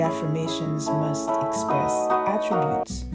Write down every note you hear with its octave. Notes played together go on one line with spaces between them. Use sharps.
C#4 E4 G#4 C#5
C#4 E4 G#4 C#5
A3 C#4 E4
A3 C#4 E4
D#4 F#4 B4 D#5
D#4 F#4 B4 D#5
F#3 A#3 D#4 F#4